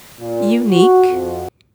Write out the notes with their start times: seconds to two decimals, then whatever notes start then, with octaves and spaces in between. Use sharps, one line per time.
0.19 A#2
0.69 F#4
1.08 F2